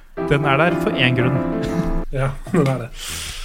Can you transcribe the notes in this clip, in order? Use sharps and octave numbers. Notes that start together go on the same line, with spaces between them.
F2 E3 E4 G4
E4 G4
F2 E3 D4 F4
C4 E4
F2 E3 D4 F4
C4 E4
A3
F2 E3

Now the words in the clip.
den er der for én grunn. Ja, den er det.